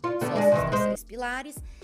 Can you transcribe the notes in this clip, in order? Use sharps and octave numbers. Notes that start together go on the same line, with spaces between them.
F4
D3 A3 B3
G#3 D4 G#4
C3 D#3 E3
G#3 C5